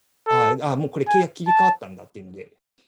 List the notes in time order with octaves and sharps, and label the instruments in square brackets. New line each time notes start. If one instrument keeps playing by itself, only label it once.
[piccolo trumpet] A4
G#5
A5